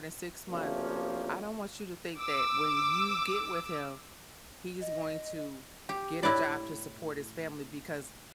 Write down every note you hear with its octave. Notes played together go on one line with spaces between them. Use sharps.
D2 C3 F3 A#3 C#4
D6 E6
D#5
G4
A2 E4 B4 D5